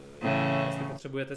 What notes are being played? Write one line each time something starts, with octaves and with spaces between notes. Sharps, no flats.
A2 C#3 E3